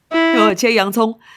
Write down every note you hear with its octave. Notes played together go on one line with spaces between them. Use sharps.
E4